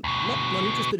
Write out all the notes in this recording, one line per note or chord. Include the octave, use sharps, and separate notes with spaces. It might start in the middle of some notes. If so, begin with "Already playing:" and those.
D2 B2